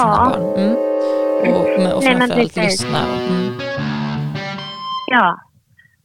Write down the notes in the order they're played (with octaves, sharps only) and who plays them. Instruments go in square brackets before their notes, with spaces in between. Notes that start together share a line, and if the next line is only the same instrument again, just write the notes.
[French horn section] D#4 G4 A4 C5 C#5
[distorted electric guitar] B2
C#4
D2
G3
C6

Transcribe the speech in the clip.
sina barn. Mm. Och, och framförallt Nej, lyssna. Mm. Ja,